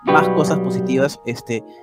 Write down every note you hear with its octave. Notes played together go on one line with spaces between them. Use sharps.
B1 F#3 G3 G4 B4 G5